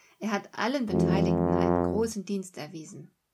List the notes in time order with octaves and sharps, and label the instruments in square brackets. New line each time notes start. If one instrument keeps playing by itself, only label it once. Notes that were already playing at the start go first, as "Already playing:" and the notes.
[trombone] F2 [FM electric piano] E3 G#3 F#4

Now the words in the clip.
Er hat allen Beteiligten einen großen Dienst erwiesen.